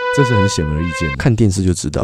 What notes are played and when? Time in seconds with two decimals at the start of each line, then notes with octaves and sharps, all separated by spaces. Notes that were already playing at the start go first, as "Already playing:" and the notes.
Already playing: B4
0.73 C5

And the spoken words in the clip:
这是很显而易见的，看电视就知道。